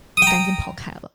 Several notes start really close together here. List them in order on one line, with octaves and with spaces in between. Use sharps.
D#6 G5 A#5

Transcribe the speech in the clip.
然后赶紧跑开了。